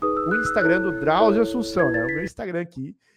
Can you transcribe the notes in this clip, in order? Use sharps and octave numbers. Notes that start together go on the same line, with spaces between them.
D#4 G#4 B4 D#6
E6
F#6
E6
E4 A4 C#5 F#6
E4 A4 C#5
E4 B4 G#6
A6
B6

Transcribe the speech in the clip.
o Instagram do Drauzio Assunção, né? O meu Instagram aqui.